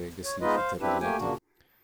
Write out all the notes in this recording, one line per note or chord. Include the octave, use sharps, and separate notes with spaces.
C#5
G#3 B3 D#4 F4 B4 D#5
C5 F5
C4 D4 E4 G4 B4
A3 A#3 G4 G5 G#5
A#2 C#3 A#3 D4 F#4